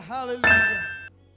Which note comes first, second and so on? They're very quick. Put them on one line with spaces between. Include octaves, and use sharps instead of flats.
A6 E7 G6